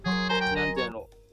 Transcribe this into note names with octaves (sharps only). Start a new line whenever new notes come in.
F#3 G#4 C6
A#4 C5 G#5 A#5
G5
D#5
C#5